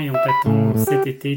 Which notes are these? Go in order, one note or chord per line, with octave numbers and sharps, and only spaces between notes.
E5
B5
A2
A2
G4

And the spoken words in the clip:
et on t'attend cet été